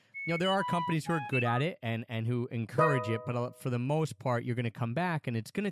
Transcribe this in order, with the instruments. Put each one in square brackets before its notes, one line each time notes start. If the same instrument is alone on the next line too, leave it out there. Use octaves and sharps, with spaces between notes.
[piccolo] C#7
F#7
B5
G#5
E7
D#6
[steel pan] B4 D#5